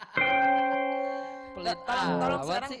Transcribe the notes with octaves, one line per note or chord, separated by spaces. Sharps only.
C#4 C5 G5
F2 F3